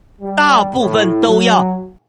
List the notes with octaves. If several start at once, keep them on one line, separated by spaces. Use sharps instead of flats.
G3
A2
F#3